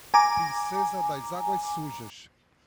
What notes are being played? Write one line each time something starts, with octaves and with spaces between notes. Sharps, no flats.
G#5 A#5 D6